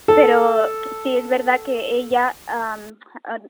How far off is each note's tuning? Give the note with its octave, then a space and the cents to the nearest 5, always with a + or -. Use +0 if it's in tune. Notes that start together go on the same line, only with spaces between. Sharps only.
A4 +0